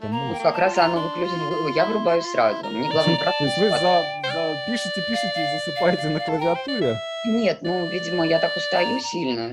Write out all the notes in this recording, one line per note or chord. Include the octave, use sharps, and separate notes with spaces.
A3
A#3 A#5
G5
A#3
A5
F4
A#5
D4 C6
F4
F4
E4
F4
E4
F4
E4
A#4 A#5
A#5
D5
A#5
D5
A5
G5
C5
D5
F5
F5
F5
F5
F5
A4
A#4 G5
C5
D5
E5
D5
A#5
A#5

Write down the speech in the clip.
там ну, мозг? Как раз оно выключит, я вырубаюсь сразу. Мне главное То есть вы за, за пишете, пишете и засыпаете на клавиатуре? Нет, ну, видимо, я так устаю сильно,